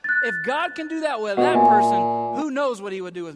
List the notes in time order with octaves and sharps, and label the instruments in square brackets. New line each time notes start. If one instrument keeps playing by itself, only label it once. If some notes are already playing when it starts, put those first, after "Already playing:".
[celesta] F#6 A6
[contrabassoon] B2 [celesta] F#5
[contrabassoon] A#2 [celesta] E5 G#5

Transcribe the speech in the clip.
if God can do that with that person, who knows what he would do with